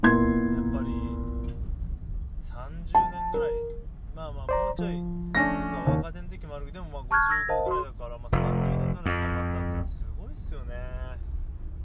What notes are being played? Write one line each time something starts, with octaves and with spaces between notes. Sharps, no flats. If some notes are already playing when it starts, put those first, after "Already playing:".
A#2 B3 E4 C6 G#6
A5
A#4
C5 D5 A#5
F3
A3 C#4 D4 A#6
D#2
A5 C#6 F6 F#6 G#6
E6 G#6 A#6
A#4 C5 D#5 F5 A5
F#4 C6
F1
F2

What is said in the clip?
やっぱり 30年ぐらい まあまあもうちょい あれか若手の時もあるけどでもまあ55ぐらいだから、まあ、30年ぐらい戦ったっていうのはすごいですよね。